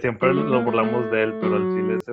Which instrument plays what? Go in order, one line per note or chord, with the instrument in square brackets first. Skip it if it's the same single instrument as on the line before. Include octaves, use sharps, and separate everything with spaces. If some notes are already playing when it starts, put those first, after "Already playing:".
[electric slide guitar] F#3
A3
A#3
A3
A3
F#3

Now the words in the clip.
siempre lo burlamos de él, pero el chile ese